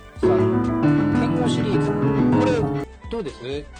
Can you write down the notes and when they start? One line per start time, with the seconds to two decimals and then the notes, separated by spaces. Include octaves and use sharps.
0.22 A2 F#3
0.38 A2
0.53 B3
0.68 E4
0.83 D3 D4
0.98 G#2
1.13 B3
1.28 E3
1.43 B2
1.57 D4
1.73 D3 G#4
1.88 G#3
2.02 C#3 A3
2.18 B2 D3
2.32 G#2 D3
2.48 D3
2.63 C#3